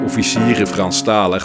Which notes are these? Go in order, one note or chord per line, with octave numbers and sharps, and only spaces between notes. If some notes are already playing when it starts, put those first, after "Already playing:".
Already playing: C#3 F#3 C4
F#3 C4 F4 A4
C#3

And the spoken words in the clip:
officieren Franstalig,